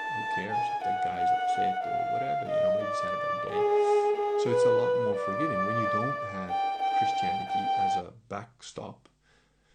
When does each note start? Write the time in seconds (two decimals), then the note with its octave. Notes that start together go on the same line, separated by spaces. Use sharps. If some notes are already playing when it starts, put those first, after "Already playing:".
Already playing: A5
0.51 G#5
0.84 F#5
1.17 F#5
1.84 F5
2.50 D#5
2.83 D5
3.50 G#4
4.17 G#4
4.50 B4
5.16 D5
6.49 G5
6.83 G5
7.49 G5